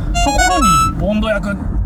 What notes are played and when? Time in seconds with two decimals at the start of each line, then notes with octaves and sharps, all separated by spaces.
0.15 F5
0.27 G#5
0.38 F#5
0.50 C#5
0.62 E6